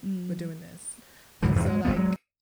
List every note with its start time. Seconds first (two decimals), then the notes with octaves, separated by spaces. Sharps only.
1.42 C#2 G#2 D3 E3
1.56 E2 G#2 C3
1.68 G#3
1.85 G1 F#2 G3 B3
1.96 F#3 G#3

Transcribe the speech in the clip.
We're doing this. And so like